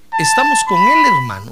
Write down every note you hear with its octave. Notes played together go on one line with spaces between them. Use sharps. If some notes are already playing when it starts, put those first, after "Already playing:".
A5
B5